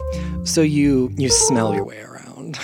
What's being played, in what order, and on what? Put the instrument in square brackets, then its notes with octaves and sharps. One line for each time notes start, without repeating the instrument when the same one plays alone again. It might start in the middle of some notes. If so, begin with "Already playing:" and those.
Already playing: [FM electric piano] D2 C5
D3 F3
F2
D3 F3
A1
G2 D3
A1 A#4
A4
A#4
A2 F3 A4
G4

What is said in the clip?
So you you smell your way around.